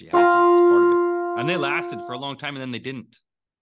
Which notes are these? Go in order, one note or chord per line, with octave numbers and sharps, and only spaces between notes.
F4 F5 A#5 C6